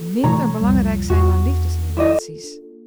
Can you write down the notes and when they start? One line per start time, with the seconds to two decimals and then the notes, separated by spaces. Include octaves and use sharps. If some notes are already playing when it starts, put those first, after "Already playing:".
0.24 B2 E3 A3 C#5 A#5
0.61 C2 F2 G3
1.10 E2 F#4
1.97 E4 D5 D#5